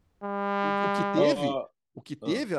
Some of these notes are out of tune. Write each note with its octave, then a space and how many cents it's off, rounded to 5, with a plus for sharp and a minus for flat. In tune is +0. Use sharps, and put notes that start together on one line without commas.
G3 +40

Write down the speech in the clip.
O, o que teve, uh, uh, o que teve, uh.